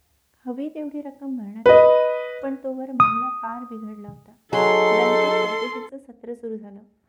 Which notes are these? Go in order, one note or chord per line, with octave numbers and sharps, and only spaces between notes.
B4 D#5
D#6
F#3 D#4 G#4 A4 C6